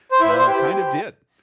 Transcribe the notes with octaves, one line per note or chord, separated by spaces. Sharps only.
C5
E4
B4
C5
G4